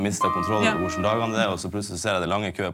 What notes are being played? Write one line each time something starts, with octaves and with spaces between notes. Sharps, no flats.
D#4 D#5 C6 D6